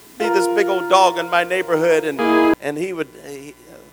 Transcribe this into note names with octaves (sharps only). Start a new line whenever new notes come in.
F4 A#4
A#3 D#4 E4 G#4